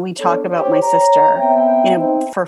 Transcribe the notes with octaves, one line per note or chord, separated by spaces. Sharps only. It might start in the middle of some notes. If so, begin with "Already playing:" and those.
B3 D4 A4 C#5
G4 C5 C#5
C#5 A#5
B3 C4 E5 G5
C4 D#4